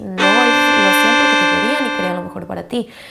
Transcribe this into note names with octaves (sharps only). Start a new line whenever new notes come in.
D4 C5